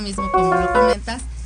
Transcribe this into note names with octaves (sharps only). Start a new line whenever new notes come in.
C#5
F#4
F4
B4